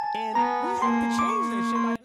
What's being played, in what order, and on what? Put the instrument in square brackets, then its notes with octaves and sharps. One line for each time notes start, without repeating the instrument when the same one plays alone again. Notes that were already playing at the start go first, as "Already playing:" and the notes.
Already playing: [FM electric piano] G#5 A5
[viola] B3 [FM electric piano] A#5
[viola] A#3 [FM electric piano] C6
[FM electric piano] D6
[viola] A#3 [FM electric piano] C#6
[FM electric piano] C6